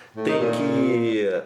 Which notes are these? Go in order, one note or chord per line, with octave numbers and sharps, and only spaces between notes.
A2
D#3
A#2